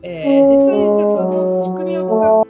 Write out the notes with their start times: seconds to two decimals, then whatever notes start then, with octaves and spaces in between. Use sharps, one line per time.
0.25 C#4
0.71 G#3
1.17 F#3
1.63 F#3
2.09 A3